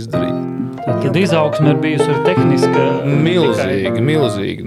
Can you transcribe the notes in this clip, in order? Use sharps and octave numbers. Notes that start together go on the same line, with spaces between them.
C3 F3 D#5
F5
A2 F3 D#5
D5
C5
D5
D#5
C3 D#3 G4
A4
A#4
A4
C3 F3
A4
A#4
A#2 F3
A#4
C5
A#2 F3 D5
F5
D#5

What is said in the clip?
izdarīt. Tā tad izaugsme ir bijusi arī tehniska. Milzīga, milzīga.